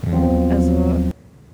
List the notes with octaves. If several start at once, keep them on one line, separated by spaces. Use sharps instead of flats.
D#2 F3 F#3 B3 C4